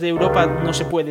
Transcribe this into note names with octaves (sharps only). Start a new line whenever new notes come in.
C#2 C3 D#3 G3 A4
D4
D#4
D4